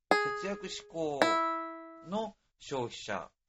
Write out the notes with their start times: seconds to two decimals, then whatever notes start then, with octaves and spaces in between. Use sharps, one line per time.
0.11 G#4
1.22 E4